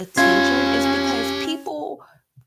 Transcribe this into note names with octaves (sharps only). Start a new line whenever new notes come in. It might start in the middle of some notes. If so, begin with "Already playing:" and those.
C#4 F4 G4 E5 F5 G#6